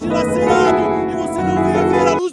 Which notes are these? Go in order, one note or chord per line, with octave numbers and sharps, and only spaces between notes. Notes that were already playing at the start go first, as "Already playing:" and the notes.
Already playing: F#1 E2 D#3 A3
B4 D#5
G#4 B4
G#4
F#4 A4
E4 G#4
F#4
E4
E4
F#1 F#2 D#3 F#3 F#4
E4 G#4
F#4 A4
G#4 B4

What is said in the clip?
dilacerado, e você não venha ver a luz